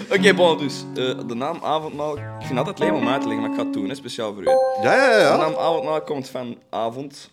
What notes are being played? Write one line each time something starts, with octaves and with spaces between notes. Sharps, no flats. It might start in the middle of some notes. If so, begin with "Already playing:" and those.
C#3 F#3 C#4
A2
D#3
G#3 D#4 G4
C#4 A5
C5 G5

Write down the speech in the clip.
Oké, bon, dus. eh, de naam avondmaal... Ik vind het altijd leem om uit te leggen, maar ik ga het doen, hè, speciaal voor u. Hè. Ja, ja, De ja. naam avondmaal komt van avond.